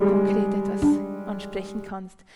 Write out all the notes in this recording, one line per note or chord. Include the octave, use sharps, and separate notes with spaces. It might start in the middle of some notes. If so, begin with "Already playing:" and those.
Already playing: G3 G#3
D4